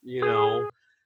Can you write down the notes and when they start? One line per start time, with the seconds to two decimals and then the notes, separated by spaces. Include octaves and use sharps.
0.22 G#4